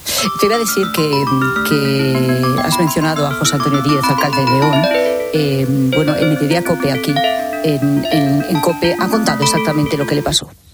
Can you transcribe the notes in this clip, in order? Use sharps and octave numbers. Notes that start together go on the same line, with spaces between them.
E6
G4 D6
G4 D6
D4 E6
A3 F6
A3 E6
A3 C6
G4 B5
D4 D6
G4 F6
A3 F6
A3
A3
E4
B3
B3
B3 D6
B3 G5
E4 B5
B3 C6
B3 C6
B3 E6
A4 F6
E4 E6
B3 D6
C4 E6
E4 D6
C4 B5
A4 C6
C4 B5
E4 B5
E4 A5
C4 E5
D5
E4 B4
A4
A4
C4
A4
C4
A4
F4 C5
C4 D5
C4 C5
C4
F4
C4
C4
A4
C4
F5
A4 E5
D4
D4
D4
D4
F4
E5
A4 F5
D4
D4
D4 A5
D4
F4
A3
C4
A3
A4 B5
A4
A3
A4
F4
F4